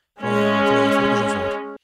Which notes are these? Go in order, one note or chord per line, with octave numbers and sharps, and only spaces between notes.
G#3 C#4